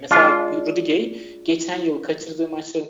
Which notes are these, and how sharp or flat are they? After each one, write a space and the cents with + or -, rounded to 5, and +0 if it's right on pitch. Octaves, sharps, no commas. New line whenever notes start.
G#3 +0 D4 -30 F4 +0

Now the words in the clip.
Mesela Rudy Gay geçen yıl kaçırdığı maçların